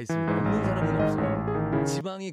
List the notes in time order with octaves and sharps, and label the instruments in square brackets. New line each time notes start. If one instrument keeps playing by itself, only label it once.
[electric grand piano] E3
G#2
A1
A1
D#3
G#2 D#5
A1
C#5
A1
G#4
D#3
C#3 E4